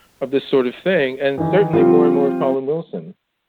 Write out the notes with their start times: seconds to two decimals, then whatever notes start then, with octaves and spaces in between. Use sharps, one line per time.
1.38 D#3 E3
1.73 F3 G3 C4 F4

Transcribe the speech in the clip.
of this sort of thing, and certainly more and more of Colin Wilson